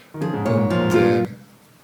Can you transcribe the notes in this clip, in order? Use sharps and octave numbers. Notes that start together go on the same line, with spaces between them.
D#3
C#3 F3 G#4
G#2 C#3
A#2 C#5
G#2
A#2 F3
G#2
A#2 F4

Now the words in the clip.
Und, äh,